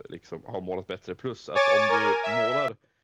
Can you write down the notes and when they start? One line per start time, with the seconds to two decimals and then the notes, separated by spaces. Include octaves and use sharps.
1.55 C#5 G#5 D6 A6
1.89 A#4 G#5
2.24 E5